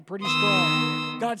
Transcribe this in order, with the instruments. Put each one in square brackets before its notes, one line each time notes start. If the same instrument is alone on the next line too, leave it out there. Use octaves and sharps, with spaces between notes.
[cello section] D#3 B3 [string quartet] C6 D#6 E6